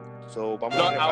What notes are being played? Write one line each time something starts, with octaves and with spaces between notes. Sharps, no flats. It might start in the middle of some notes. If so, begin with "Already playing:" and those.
Already playing: B2 G3 A#3 D4 F#4
B2 G3 A#3 D4 F#4 F5